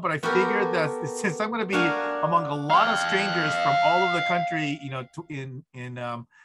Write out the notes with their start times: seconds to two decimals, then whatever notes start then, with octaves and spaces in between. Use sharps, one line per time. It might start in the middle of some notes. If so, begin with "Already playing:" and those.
0.23 B3 F#4 G4 A4 A#4
1.73 D4 F#4 A#4 F5 F#5 G#5
2.70 F5 G5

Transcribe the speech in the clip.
But I figured that since I'm going to be among a lot of strangers from all over the country, you know, in in um,